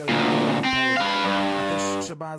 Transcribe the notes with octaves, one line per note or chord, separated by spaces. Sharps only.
D2 A#2
C4
B4 F5
G2